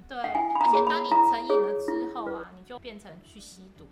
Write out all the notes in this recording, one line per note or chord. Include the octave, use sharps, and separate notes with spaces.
F#5
E4 G#5
B5
A#5
G#4 C#5
B5
E4 A#5
G#4 C#5
E4
B4